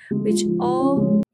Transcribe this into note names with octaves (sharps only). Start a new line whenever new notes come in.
G#3
F4
F3
F3
C#4
G#3